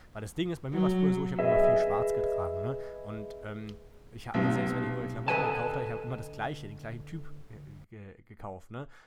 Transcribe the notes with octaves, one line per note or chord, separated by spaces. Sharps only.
F#3
G#4 B4 D#5 E5
B1 C3
D3 A4 B4 D#5 G#5 A5